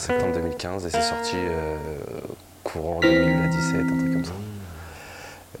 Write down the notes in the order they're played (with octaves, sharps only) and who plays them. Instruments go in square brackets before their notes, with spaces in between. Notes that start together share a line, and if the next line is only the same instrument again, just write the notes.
[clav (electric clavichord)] B3
[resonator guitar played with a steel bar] A#3
[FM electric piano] E3 C4 A#5 F6 B6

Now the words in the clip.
septembre 2015, et c'est sorti euh, courant 2017, un truc comme ça. Mmh.